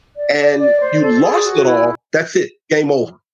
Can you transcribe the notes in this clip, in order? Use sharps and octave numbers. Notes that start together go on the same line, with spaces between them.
D5
D5
D5
C5
A4
G#4
F#4
E4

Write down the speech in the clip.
and you lost it all, that's it, game over.